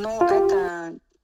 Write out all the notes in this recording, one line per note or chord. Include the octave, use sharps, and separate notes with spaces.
F4
G4